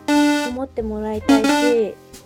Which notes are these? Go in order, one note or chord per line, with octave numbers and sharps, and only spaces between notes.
D4
C#4
C#4
D4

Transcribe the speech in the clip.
思ってもらいたいし